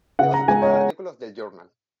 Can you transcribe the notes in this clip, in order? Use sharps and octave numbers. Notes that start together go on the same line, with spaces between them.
C#3 F#5
A#5
G#3 G#5
C#5